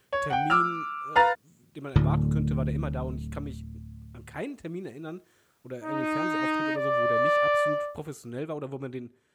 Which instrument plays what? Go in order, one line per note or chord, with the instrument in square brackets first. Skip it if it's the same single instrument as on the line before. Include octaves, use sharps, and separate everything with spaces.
[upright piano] C#5
F#5 G5
D6 E6 F6
B4 F5 A#5 A6
[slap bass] D1 D2 A2 D3
[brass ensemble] D#4
D5